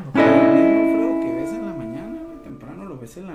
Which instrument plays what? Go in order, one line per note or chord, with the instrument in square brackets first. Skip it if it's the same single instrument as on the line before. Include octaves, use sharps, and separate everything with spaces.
[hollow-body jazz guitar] C#4 D4 E4 A4 D#5